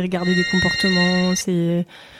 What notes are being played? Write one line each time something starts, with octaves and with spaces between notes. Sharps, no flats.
F6 A#6 C7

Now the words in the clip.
regarder des comportements, c'est